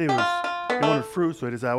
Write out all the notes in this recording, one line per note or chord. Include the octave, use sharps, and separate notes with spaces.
G4
F4
F4
B3
A3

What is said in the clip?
he was he wanted fruit, so he decided,